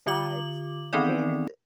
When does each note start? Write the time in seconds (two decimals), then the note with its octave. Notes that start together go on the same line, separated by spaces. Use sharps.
0.07 D3 F4 D6 F#7
0.93 D#3 E3 B3 C4 D#4 D5